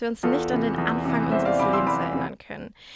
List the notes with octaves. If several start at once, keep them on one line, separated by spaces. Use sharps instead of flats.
E2 F4 A4
C3 E3
E2
C3 E3
E2 C5 E5
D5 F5
C3 E3 B5 D6
C6 E6
E2 B5 D6
C3